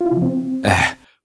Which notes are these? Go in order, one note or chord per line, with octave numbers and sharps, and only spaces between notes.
F4
E4
C3
F3
C4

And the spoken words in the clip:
：“哎，